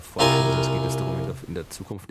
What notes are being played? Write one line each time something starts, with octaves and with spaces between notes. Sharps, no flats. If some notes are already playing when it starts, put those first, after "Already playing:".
C2 C4 F4 A#4 G#5